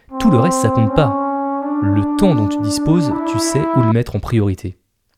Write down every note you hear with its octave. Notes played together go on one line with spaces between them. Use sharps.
C4
C#4
D4
E4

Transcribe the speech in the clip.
Tout le reste, ça compte pas. Le temps dont tu disposes, tu sais où le mettre en priorité.